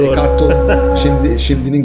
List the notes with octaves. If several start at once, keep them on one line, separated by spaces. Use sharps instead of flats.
C2 C#4 B4